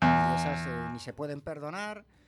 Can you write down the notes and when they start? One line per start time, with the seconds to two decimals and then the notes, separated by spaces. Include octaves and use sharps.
0.02 E2